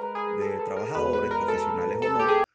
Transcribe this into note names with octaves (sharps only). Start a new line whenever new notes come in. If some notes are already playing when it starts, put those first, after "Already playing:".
Already playing: G#3 A#4 B4
G#4
A4
A4
A#4
E2 B2 G#3 B4
B4
A#4
A4
A4
G4
G#4